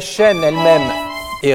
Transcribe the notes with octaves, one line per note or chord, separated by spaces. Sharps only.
D6
D4 E5 G#5 B5
C6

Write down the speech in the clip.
chaîne elle-même est